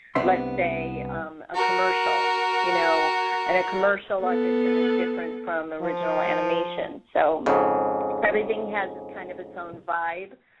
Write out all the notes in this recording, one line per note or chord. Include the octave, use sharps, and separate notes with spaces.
C2 B3 C4 D4 E5 C6
F#4 A#4
B3 A4
F3
F2 G#2 C#3